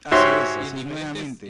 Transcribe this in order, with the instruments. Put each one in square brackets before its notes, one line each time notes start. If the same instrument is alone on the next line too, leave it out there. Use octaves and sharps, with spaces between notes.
[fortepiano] G#2 F#4 G4 C#5 E5 C6